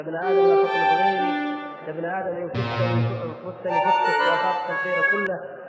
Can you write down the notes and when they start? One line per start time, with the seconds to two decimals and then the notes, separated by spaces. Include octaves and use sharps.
0.23 G4
0.67 G5 A5
1.19 D4
2.55 A#2
3.68 D5 G5 A5 A#5
3.82 F#4 A5 A#5
4.02 A4 A#4 A5 F#6
4.18 D4 C5 B5
4.31 A5
4.67 C#5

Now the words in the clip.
ابن آدم لا تطلب غيري. يا ابن آدم إن فتني فتني فتك وافاتك الخير كله.